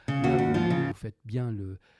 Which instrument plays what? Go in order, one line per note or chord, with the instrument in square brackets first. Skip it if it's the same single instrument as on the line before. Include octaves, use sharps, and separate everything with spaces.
[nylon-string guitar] C#3
D#2 F#4
D#2
F3 F4
C#3